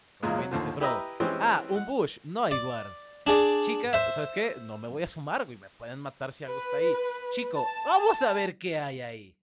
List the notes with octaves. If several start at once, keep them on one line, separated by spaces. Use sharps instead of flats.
E2 A#2 C#3 G#3 A#3
F#3
D#2 D3 F3
E4 G4 B4 D#5 E5 A#5
E3 G#3 C4 C#4 G4 C5
F#5
D5
D4 G#4 D5
C5 E5
B4
A5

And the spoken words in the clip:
Como bien dice Frodo. Ah, un bush, no hay guard chica, ¿sabes qué? No me voy a sumar, güey, me pueden matar si algo está ahí. Chico, vamos a ver qué hay ahí.